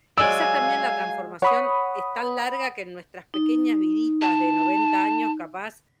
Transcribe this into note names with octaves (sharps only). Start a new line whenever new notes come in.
F#3 G#3 D5 F5 G#5 E6
C#5 F#5 B5 D#6
D#4
A5